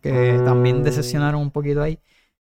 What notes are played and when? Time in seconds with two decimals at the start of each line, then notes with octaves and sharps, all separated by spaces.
0.12 B2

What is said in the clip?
Que también decepcionaron un poquito ahí.